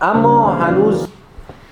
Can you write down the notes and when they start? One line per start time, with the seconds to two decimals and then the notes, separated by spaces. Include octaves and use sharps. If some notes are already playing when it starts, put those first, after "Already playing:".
0.14 C#3 G3 B3 D4 B4 C5
0.26 G4
0.44 D#3 G#3 A#3 C5 F5
0.58 F#3 B4 D5 F5
0.70 E3 F#3 C#4 E4
0.90 G#4 A#4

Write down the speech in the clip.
اما هنوز